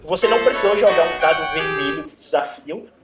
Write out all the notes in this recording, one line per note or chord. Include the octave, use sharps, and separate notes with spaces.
F3 A3 A4 C5
G#2 A3 A4 B4 C#5
F#3 A3 B3 D#4 F#4
C#5 F#5 G5
G4 G#4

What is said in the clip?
Você não precisou jogar um dado vermelho de desafio